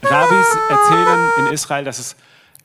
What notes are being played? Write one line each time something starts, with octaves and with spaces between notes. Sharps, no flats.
C#5
C5
B4
A#4
A4
G#4
A4
B4
A#4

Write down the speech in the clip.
Rabbis erzählen in Israel, dass es,